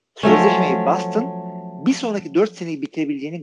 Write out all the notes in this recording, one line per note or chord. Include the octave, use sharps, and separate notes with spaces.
F3 F#3 A3 C#4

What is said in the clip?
Sözleşmeyi bastın bir sonraki 4 seneyi bitirebileceğinin